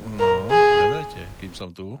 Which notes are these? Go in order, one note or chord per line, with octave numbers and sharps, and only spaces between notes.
A#4
G#4